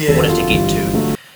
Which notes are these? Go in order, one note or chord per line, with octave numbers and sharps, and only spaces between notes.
F1 D#2 D3 G3 A4
F#4
F4
F4
G1 G2 E3 G3
D3 F#3 A3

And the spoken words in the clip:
Yeah. order to get to,